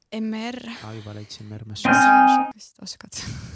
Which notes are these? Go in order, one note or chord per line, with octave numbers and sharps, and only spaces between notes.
C4 D#4 G#5 F6 G6